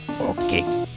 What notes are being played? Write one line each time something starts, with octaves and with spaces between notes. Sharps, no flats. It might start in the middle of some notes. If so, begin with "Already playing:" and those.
D4
F4
F4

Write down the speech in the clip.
o qué?